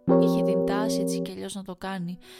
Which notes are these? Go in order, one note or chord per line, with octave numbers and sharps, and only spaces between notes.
F3 C4 G4 A#4 C#5